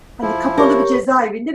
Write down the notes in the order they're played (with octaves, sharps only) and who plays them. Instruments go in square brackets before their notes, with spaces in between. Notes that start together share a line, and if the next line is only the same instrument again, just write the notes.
[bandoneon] F3 E4
[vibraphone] G4 C#5 C#6 [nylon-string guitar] A#4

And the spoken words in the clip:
Hani kapalı bir cezaevinde